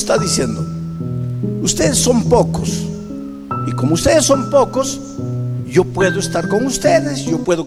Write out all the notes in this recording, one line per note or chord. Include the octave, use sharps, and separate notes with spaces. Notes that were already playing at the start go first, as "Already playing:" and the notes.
Already playing: G#3
E2 E6
E2
B2
G#3
E2
E2
G#3
C#4
B2 E6
B2
G#3 E6
C#4
B2
B2
E3 G6
G3
C#3
B3